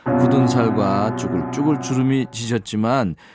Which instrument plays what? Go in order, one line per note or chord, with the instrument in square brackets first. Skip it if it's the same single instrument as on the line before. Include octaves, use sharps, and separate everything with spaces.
[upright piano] C2 F#2 B2 F#3 C#4 F4